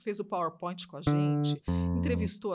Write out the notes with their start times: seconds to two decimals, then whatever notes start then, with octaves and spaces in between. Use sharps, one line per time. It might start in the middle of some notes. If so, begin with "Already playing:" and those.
1.07 D3
1.68 F2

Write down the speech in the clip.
fez o PowerPoint com a gente, entrevistou entrevistou